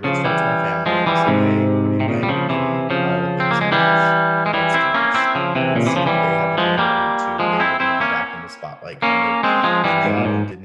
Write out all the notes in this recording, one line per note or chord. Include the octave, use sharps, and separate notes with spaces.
C#3 F3
E3 G3
F3 G#3
E3 G3
G#2 C3
C3
A#2 C#3
G3
C#3 F3
C3 E3
C#3 F3
C4
A#3
G#3
E3 G3
G#3
E3 G3
C4 E4
A#3 C#4
C4 E4
C#3 F3
C3 E3
A#2 C#3
C3 E3
C#3 F3
E3 G3
F3 G#3
G3 A#3
F3 G#3
C4 E4
C4 E4
A#3 C#4
A#3 C#4
G#3 C4
F3 G#3
E3 G3
G#2
A#2
G#2